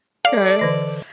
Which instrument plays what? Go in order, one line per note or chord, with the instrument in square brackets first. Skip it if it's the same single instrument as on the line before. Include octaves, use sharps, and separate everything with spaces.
[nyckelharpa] A4 D5 [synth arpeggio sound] F5
[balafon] D3 E3 D#5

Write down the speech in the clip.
Geil.